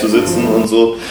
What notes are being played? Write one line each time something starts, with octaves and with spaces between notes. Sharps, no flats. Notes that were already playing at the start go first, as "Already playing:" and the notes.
G2
F3
A3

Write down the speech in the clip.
zu sitzen und so.